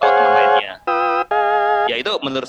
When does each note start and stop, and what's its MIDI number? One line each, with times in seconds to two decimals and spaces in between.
0.03 0.59 68
0.03 0.59 72
0.03 0.59 73
0.03 0.59 77
0.03 0.59 78
0.03 0.59 80
0.87 1.22 65
0.87 1.22 71
0.87 1.22 79
0.87 1.22 87
0.87 1.22 88
1.31 1.87 68
1.31 1.87 75
1.31 1.87 77
1.31 1.87 80